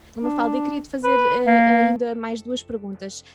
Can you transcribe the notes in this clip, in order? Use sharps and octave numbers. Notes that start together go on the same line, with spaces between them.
D4
B4
A#3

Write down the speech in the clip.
Uma falda, eu queria te fazer uh, ainda mais duas perguntas.